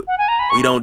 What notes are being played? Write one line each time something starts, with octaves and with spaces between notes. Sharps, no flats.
F#5
G#5
A#5
B5
C#6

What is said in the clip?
it. We don't